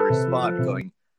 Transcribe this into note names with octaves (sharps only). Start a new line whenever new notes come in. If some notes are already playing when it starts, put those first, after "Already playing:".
Already playing: A4 B4
C3
F3
F3
C3